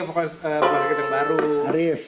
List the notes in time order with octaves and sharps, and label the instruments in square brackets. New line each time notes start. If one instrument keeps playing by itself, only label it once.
[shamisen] F3 A#4 B5 [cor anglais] A4